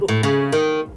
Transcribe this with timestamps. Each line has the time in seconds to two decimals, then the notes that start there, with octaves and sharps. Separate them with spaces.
0.08 A2
0.23 C#3
0.52 D#3